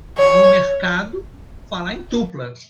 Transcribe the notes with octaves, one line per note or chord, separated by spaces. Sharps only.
C#5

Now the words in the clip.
no mercado falar em tupla.